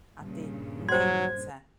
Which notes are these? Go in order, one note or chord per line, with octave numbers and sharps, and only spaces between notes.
G2 A#2 C#3
F#3 C5 C6 G#6